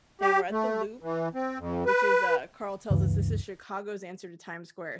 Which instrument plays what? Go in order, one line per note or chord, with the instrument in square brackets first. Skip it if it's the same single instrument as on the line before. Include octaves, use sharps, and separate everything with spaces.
[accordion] G4
A3
E3
C4
F2
B4
[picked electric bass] D2 G2 C#3 E3